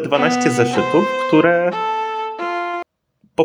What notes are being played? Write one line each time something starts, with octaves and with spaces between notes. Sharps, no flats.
B3
C5
A4
F4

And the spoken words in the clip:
12 zeszytów, które po